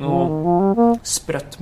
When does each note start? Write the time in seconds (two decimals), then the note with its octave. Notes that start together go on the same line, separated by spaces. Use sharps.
0.02 D#3
0.12 F3
0.28 D#3
0.44 F3
0.60 G3
0.76 A#3